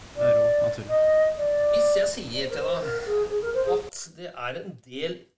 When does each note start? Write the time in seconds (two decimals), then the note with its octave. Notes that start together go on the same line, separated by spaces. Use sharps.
0.17 D5
0.89 D#5
1.38 D5
2.34 D5
2.41 C5
2.50 A#4
2.59 C5
2.81 A#4
3.06 G#4
3.30 G#4
3.42 A#4
3.54 C5
3.66 G#4